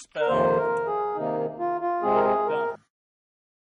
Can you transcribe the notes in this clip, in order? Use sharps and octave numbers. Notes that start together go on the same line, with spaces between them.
A#4
F2 C3 D#3 A#3 C5
A#4
G#4
C3 D#3 A#3 D#4
F4
F4
C3 G#3 C4 G#4
A#4
G#4
A#4